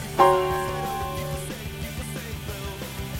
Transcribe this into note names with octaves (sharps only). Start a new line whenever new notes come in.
F#4 C#5 G5 A#5 C6